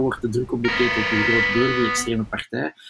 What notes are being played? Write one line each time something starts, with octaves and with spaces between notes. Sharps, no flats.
B3 A#4